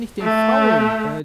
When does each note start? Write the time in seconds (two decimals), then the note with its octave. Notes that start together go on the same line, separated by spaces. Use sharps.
0.22 A3